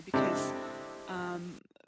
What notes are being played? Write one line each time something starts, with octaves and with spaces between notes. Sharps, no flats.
G#3 C4 D4 E4 G4 A4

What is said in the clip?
because um,